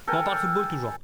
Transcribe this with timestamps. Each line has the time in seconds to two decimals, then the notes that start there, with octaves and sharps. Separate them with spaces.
0.07 A4 A#4 G5 G#5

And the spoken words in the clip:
Quand on parle football, toujours.